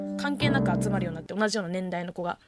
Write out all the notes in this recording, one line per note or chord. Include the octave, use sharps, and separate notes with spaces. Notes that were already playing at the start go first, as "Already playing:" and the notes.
Already playing: G3 D4
C2 C3 D#3 A3 D4